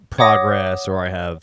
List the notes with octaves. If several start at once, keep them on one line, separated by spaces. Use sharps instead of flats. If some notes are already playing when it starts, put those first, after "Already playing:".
C#5 F#5 D6 D#6 A#6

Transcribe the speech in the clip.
progress or I have